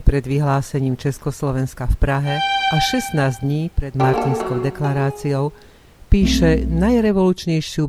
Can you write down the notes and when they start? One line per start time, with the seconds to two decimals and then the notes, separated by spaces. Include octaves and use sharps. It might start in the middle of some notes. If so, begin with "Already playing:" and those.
2.28 G5
4.00 D3 D4 G4
4.14 A#3 G4 A4
4.40 F#3
4.84 G#4
6.21 B1 A3 C4